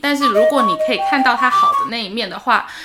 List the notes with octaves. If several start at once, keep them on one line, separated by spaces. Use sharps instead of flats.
D6
D#5
C#6
D#5
G5
G5
C#6
D6
C#6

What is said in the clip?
但是如果你可以看到它好的那一面的话，